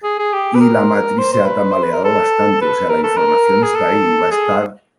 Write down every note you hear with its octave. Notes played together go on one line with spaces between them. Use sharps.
G#4
G#4
G4
B4
A#4
C5
C5
B4
C5
B4
A#4
A4
B4
A#4
A4
A#4
G#4
A4
G#4